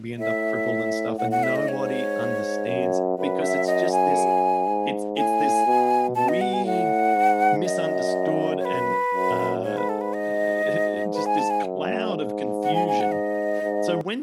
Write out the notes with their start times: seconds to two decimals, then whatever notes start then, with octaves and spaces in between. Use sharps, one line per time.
0.19 A2 E5
1.18 A2 F#5
1.31 F#5
1.43 E5
1.56 D#5
1.68 G#2 C#5
2.68 F#2
3.18 F#2 B4
3.42 E5
3.67 D#5
3.92 G#5
4.67 G#2
5.17 A2 G#5
5.66 B2
6.15 B2 A5
6.29 D#5
6.41 F#5
6.53 G#5
6.66 A2 F#5
7.15 G#2
7.65 F#2 D#5
8.59 C#5
8.65 B4
9.14 F#2
9.64 G#2 C#5
9.77 B4
9.89 A4
10.01 B4
10.13 D#5
10.64 G#2
11.13 B4
11.26 G#5
11.39 A5
11.50 G#5
11.63 F#2
12.13 G#2
12.63 F#5
12.75 G#5
12.88 G#5
13.00 F#5
13.12 D#5
13.62 G#2